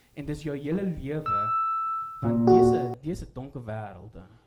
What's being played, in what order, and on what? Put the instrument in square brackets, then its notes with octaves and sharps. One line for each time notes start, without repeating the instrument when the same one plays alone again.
[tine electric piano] E6
A#2
[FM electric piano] F#4